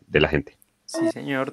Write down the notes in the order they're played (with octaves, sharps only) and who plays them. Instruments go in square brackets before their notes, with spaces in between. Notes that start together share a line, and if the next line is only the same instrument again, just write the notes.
[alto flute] E4 [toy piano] E5